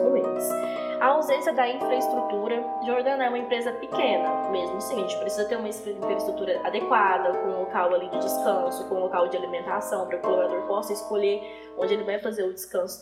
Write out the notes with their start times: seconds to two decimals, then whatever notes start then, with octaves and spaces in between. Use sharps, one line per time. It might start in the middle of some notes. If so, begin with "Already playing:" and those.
Already playing: F#3 B3 D#4
0.24 D#5
0.36 E5
0.50 E5
0.63 E5
0.76 D#5
1.29 B4
1.81 A3 D#4 G4
1.98 B4
2.17 B4
3.39 B4
3.65 C5
3.91 A3 C4 D#4 D#5
4.26 C5
4.44 D#5
4.97 D#5
6.02 A3 D#4
6.55 B4
6.81 F#4
7.08 G4
7.33 A4
8.12 A3 C4 D#4 D#5
8.65 C5
9.19 C5
9.71 D#5
10.23 A3 D#4 C5
10.49 B4
11.81 A4